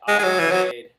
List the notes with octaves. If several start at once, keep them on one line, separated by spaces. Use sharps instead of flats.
G#3
G#3
F#3
E3
F#3